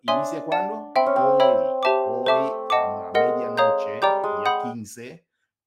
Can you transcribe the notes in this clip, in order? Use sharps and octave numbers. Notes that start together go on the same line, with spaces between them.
D4 C#5 E5 G#5 C6 D#6
D5 F#5 A5
C4 E5 G5 B5
C#4
C4
C#5 E5 G5 B5 E6
G4 C5 E5 A5 D6
A3 C5 E5 A5 D6
D#5 F#5 A5 D6
G#3 A#4 D#5 F#5
C#5 F5 A#5 D#6 G6
G3 D5 G5 A#5 D6 G6
G#3
F#5 B5 D#6 G6